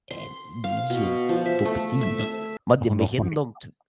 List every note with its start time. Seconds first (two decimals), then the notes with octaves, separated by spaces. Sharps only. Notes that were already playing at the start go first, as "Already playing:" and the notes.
0.11 C6
0.64 F5
0.90 B2
1.29 F3
1.46 E5
1.65 A3
2.01 E5
2.19 E5